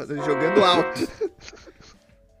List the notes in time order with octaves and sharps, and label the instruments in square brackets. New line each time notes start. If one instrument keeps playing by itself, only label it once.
[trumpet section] A#3 E4 F#4 C5 E5